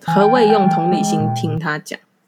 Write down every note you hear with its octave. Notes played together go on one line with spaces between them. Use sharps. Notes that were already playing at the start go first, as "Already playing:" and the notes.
E3 G#5
G5
G#3 G#5
G5
E3
G#3
A#2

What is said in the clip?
何谓用同理心听他讲？